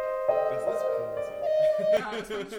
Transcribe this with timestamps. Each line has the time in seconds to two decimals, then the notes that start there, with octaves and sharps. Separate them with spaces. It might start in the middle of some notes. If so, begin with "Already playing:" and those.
Already playing: C5 D#5
0.29 A4 D#5 G5
0.66 A#4 C5 D#5
0.77 C5
0.88 A#4 D5
1.17 D5
1.41 D5 F5
1.46 D#5
1.72 D5
1.80 D#5